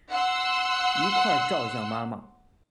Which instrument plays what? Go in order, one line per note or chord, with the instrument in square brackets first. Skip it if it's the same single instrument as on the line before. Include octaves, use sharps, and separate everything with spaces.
[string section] F#5 C6 E6